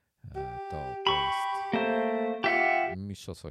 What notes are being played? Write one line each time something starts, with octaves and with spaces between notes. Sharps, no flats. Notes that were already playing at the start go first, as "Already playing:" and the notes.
G4
G4 B5 C#6
A3 A#3 C5
F4 G4 E5 F#5